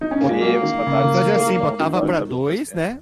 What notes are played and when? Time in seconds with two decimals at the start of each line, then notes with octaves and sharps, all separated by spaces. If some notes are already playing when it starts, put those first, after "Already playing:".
0.01 D#4
0.11 C#4
0.21 A#3
0.31 G#3
0.40 F#3 A#3
0.63 D#3
0.87 C#3
1.80 D#3
2.03 D#3